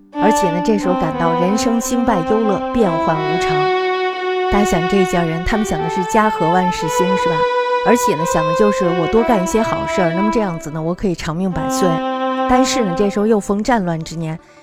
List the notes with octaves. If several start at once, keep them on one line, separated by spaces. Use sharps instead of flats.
D4
C4
B3
C4
C4
E4
F#4
F#4
G4
A4
B4
C5
F#4
E4
E4
E4
C4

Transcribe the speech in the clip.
而且呢这时候感到人生兴败忧乐变幻无常。大家想这一家人，他们想的是家和万事兴，是吧？而且呢想的就是我多干一些好事儿，那么这样子呢我可以长命百岁。但是呢这时候又逢战乱之年，